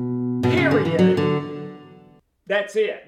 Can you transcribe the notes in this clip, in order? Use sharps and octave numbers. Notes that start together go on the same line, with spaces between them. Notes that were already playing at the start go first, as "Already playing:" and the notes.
Already playing: B2
B2
C#3
D3
E3
F#3
D3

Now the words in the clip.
period. That's it.